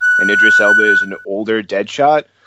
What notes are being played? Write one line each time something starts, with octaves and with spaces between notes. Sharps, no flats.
F#6